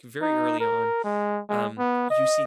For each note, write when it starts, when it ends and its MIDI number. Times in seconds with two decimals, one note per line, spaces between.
0.22 0.59 63
0.60 1.04 70
1.04 1.41 56
1.49 1.68 56
1.78 2.06 59
2.10 2.44 75